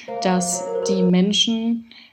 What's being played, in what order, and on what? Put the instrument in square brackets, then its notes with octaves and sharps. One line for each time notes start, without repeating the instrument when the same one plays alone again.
[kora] A#3 [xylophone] C5
[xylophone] C5
[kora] F#3
[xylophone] A#4
C5
A#4